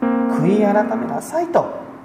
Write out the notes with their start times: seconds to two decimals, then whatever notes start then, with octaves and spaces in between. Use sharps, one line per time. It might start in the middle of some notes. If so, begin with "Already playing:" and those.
0.02 A#3 C4